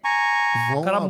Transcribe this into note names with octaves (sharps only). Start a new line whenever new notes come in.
G#5 A#5 C#6